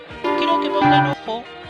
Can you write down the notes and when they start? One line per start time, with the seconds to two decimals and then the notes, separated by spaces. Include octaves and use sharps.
0.24 D4 F4 G4 B5
0.81 C#3 D4 G5